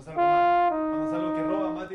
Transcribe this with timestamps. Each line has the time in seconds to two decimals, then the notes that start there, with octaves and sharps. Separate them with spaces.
0.17 F4
0.71 D#4